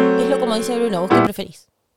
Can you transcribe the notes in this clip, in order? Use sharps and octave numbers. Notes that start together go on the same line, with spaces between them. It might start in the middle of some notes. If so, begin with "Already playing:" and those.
Already playing: F#3 A3 C4
A#2 G3 B3 E4